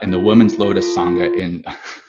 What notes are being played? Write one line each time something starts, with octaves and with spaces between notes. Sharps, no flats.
F4
E4
F4
A4
F4